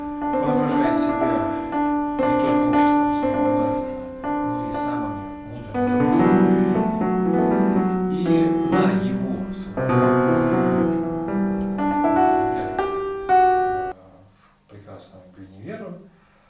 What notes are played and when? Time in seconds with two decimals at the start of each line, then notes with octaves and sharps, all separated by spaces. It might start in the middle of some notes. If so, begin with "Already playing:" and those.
Already playing: D4
0.22 D4
0.33 C4
0.46 B3
0.57 C4
0.72 D4
0.84 E4
0.96 D4
1.09 D4
1.21 E4
1.72 D4
2.19 C4
2.23 D4
2.47 D4
2.73 D4
3.23 C4
3.34 D4
3.45 C4
4.24 D4
4.74 D4
5.74 B3
5.87 B3
6.00 D3
6.12 E3
6.19 F#3
6.24 G3
6.75 A3
7.01 F#3
7.25 E3
7.33 B3
7.38 A3
7.51 G3
7.76 F#3
8.26 E3
8.72 F#3
8.77 G3
9.77 C3
9.89 B2
10.02 C3
10.27 E3
10.52 F#3
10.78 E3
11.03 E3
11.28 G3
11.78 D4
11.91 D4
12.04 E4
12.16 F#4
12.79 G4
13.29 F#4